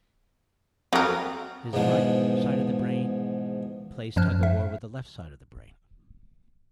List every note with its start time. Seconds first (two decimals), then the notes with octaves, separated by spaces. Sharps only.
0.93 F2 F#3 A#4
1.73 E2 G#2 B2 F3 G#3 D4
4.16 F#2 F3 C5 F6 F#6
4.43 E5